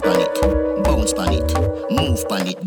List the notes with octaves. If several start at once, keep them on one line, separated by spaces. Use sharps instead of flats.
D#4 A#4 B4 C#5 D5